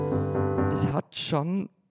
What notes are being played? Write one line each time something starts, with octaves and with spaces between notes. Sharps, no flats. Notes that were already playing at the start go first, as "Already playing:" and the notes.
Already playing: G2 D3 B4
G2
G2
G2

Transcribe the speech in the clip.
das hat schon